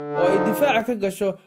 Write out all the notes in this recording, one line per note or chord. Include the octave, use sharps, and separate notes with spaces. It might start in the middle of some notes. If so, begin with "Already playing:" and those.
Already playing: D3
D4
F3 D#4
D3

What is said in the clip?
oo ay difaaca ka gasho